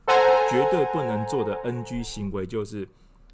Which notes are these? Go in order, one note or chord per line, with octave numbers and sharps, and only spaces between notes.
A4 C5 F#5 G#5 A#5